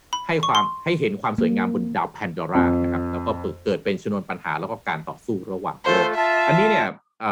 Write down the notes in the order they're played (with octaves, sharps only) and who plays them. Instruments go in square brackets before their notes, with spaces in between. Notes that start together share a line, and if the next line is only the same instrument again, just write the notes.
[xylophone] B5
C#6
C6
[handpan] A#3
[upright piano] F2
[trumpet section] A3 F4 A4 [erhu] C5
[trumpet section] F4 A5 [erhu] E5